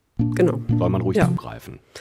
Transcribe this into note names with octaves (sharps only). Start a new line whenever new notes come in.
A#2 A#3 D4
A#2 A#3 D4
C3 F3